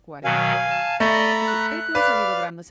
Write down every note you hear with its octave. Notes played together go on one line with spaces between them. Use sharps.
B2 D#3 F#3 F5 G#5
A5
A3 D5 D#5 A#5 B5
F#6
B4 D5 F5 F6